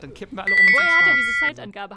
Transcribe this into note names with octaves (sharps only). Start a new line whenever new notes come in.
B6
B6
C#7
F6